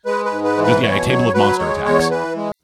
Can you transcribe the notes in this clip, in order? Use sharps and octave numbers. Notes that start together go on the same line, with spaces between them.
G#3 B4
B4
G#2
B4
E3
B4
B2 C#5
F#3 C#5
F#3 B4
G#3 C#5
E2 C#5
E3 B4
G#3